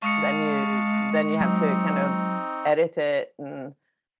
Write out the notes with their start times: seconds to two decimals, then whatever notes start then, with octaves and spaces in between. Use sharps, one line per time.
0.02 G#3 F5 A5 C#6 D#6 C#7
1.41 F#3 C4 D#4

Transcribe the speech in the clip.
then you then you have to kind of edit it and